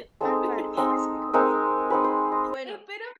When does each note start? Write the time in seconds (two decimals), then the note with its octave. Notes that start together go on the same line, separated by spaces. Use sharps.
0.21 G#3 C4 D#4 A4
0.77 G#3 C4 D#4
1.33 G#3 C4 D#4 A#4
1.90 G#3 C4 D#4 B4
2.04 C5
2.32 D#5